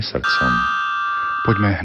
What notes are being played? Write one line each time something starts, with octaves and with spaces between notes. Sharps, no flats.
D6 D#6 F6 G6